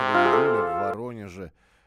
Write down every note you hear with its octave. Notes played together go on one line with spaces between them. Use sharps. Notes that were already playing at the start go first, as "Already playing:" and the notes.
Already playing: C3
F4
G#4
A4